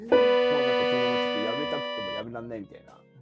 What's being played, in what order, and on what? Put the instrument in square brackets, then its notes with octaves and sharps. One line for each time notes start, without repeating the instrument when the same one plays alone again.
[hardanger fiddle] B3 [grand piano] B4 [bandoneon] D5 B5